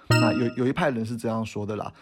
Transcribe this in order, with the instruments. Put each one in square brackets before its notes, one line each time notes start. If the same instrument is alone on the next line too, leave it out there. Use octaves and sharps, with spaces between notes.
[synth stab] A#2 D#4 D#5 F6 E7